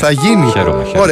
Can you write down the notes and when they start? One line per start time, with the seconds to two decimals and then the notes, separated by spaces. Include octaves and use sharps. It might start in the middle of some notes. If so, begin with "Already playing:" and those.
0.18 G#4
0.29 E4
0.41 A4
0.52 B4
0.64 G3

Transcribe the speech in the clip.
Θα γίνει. είπε. Χαίρομαι, χαίρομαι.